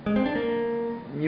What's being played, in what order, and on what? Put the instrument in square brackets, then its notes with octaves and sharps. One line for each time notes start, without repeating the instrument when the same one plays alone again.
[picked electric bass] G#3
C4
D4
A#3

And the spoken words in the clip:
Не